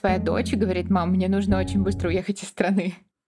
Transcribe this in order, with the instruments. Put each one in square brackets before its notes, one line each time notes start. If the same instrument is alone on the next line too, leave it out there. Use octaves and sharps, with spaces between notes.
[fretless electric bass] F2 G#3 A3
[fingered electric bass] E1 F#2 C#4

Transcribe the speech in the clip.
твоя дочь и говорит, мам, мне нужно очень быстро уехать из страны.